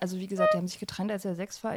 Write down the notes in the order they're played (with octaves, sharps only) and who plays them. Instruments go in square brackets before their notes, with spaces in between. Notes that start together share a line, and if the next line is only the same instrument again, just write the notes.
[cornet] D#5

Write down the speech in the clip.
Also wie gesagt, die haben sich getrennt, als er sechs war.